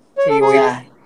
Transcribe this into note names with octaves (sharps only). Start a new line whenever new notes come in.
C#5
A4
G#4